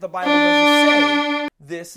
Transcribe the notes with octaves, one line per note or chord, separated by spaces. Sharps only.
D4